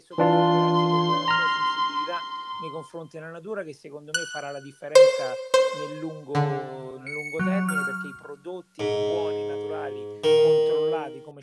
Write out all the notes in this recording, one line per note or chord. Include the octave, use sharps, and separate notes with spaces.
E3 D4 F4 C6
A#5 F6
F#6
C5
C5
D3
C#7
F#3
F6
G#2
D#3